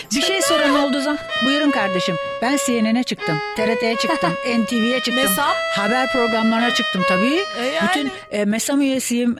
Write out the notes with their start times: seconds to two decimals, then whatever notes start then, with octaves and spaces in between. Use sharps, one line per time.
0.15 E5
1.29 D#5
1.67 C#5
2.43 C#5
3.19 G#4
3.57 B4
3.95 C#5
4.71 D#5
5.09 D#5
5.46 E5
6.61 D#5
6.98 C#5
7.37 D#5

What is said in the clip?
Bir şey soran olduğu zaman buyurun kardeşim ben CNN'e çıktım. TRT'ye çıktım. NTV'ye çıktım. Mesam? Haber programlarına çıktım tabii. E yani. Bütün e, Mesam üyesiyim.